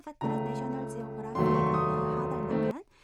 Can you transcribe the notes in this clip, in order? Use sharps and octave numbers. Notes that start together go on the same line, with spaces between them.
C#2 C#3 A3 A#5
F1 D#2 D#3 F#3 A3 C6
C6
C#6
D#6
D#3 A3 C4